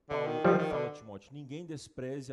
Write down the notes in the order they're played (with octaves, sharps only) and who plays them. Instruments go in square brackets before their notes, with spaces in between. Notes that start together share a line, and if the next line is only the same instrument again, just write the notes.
[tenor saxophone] D3
D#3
[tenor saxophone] D#3 [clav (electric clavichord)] F3 G3
[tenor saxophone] D#3
D3